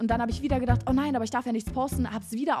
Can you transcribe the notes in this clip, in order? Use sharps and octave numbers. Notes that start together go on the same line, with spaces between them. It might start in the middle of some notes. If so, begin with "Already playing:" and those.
F#2
E2
F#2
A2
G2
E2
E2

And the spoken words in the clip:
und dann habe ich wieder gedacht, oh nein, aber ich darf ja nichts posten, habe es wieder